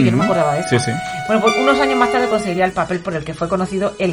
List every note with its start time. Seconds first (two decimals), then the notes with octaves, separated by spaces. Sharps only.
0.21 E5 F#5
1.46 G#4 F5 D6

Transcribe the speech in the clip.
Yo no me acordaba de eso. Sí, sí. Bueno, pues unos años más tarde conseguiría el papel por el que fue conocido el